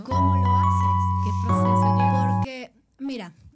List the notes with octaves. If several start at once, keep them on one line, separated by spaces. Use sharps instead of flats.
F#2 F#3 B5
B5
C#6
B5
G#2 F#3 C#6
B5
G#5
G#5